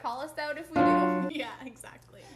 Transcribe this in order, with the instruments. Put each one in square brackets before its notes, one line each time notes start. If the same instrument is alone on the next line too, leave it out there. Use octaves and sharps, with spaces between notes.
[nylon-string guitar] F#3 F4 [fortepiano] D4